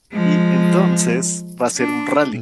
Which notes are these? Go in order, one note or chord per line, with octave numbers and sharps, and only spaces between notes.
F3 G#3
D4